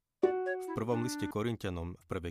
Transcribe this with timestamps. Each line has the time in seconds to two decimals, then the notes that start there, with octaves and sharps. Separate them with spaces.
0.22 F#4 D5
0.46 C#5
0.67 E4
0.91 D4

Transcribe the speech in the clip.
V prvom liste Korintianom v 1.